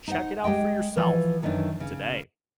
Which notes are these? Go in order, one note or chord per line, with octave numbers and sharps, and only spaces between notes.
D#4 C5 F#5
G#3 G4 D#5 G5
E3 F3 F#4
F#2 D#3 E3 C#4 D4
C#3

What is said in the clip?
Check it out for yourself today.